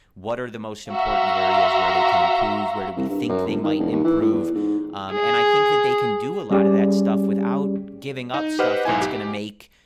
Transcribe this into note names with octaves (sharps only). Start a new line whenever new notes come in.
F#4 E5 F5 A#5 C6
C2
G2
F#2
G1
D#3
E1
D#2
E3
A2
E2
G#2
G#4
G3 C#4 G4 G#4 D5
D#4
G4 B4 C5 D#5 F#5 F6
B1 G#2 E4 G#5
G4